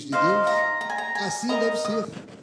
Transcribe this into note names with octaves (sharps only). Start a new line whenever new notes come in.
D#4 C5 D#5 F5
A#5
A#5
G#5
A#5
G#5
D#4 A#4 D#5 A#5
D#6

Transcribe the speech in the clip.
de Deus, assim deve ser,